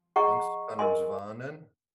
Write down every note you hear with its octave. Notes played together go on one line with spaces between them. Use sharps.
G#4 D#5 F#5 A#5 C#6
A#4 D#5 G#5 C6